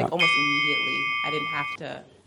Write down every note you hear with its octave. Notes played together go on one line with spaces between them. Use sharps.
D6 C7 C#7 D#7 G7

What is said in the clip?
like almost immediately. I didn't have to